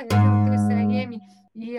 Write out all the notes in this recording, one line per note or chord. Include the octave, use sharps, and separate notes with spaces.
G#2